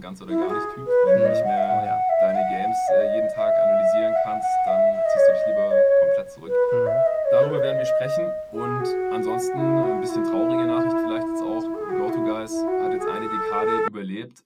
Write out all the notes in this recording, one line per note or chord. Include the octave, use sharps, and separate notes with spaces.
E4
F#4
G#4
B4
C#5
C#5
D#5
F#5
E5
F#5
F#5
E5
E5
F#5
F#5
C#5
D#5
D#5
E5
F#5
F#5
E5
E5
D#5
C#5
D#5
C#5
B4
B4
E5
D#5
C#5
A4
B4
C#5
D#5
D#5
G#4
F#4
E4
F#4
E4
A4
G#4
F#4
E4
E4
F#4
G#4
A4